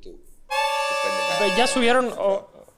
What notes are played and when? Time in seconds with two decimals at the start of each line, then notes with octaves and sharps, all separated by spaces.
0.52 C#5 D5 A5